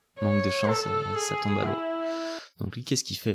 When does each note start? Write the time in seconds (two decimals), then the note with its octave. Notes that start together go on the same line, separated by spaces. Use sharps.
0.20 C#5
0.67 A4
1.15 G#4
1.63 E4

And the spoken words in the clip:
manque de chance, ça tombe à l'eau. Donc lui qu'est-ce qu'il fait?